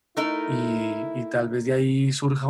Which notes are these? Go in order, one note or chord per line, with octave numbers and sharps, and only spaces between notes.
A3 D#4 E4 A#4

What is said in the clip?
y, y, tal vez de ahí surja